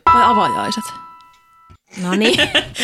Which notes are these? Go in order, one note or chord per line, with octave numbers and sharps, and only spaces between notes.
B5 E6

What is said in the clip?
Vai avajaiset? No niin.